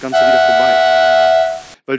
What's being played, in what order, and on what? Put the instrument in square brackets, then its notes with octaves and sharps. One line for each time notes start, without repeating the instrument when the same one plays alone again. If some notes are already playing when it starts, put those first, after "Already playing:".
[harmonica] E5 F#5